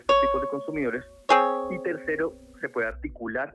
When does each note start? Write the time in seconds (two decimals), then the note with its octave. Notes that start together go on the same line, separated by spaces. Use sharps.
0.09 C#5
1.29 C4 G#4 C#5